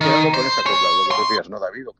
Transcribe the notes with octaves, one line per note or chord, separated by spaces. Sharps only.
D#3
C5
C#5
C6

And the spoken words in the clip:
quedado con esa copla, lo que tú decías, ¿no, David?